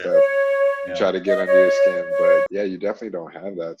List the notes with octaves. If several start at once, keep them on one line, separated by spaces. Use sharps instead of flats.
C#5
D#5
C#5
C#5